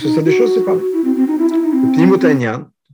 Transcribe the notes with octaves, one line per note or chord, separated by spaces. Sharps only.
D#4
F#4
E4
C4
C4
D#4
E4
E4
D#4
C4
C4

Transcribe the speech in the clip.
ce sont des choses séparées. Le Pnimutainyan,